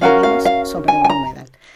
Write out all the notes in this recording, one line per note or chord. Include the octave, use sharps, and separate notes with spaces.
C#4 F#4 A#4 F5
F5
F5
G#5
G#5
A#5